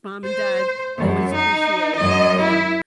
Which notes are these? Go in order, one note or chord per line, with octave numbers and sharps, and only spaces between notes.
C5
F#2
D#4
F#2 D#5
E4